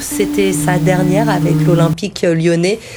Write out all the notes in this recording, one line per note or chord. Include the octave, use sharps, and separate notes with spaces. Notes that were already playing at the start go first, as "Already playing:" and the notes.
D4
D#3
D4
D#3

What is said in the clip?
C'était sa dernière avec l'Olympique lyonnais.